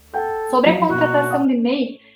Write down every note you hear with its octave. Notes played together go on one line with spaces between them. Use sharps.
A4 F#5 G5 G6
F3 F#3 F5
B2 A#3 F#4
F#5 D#6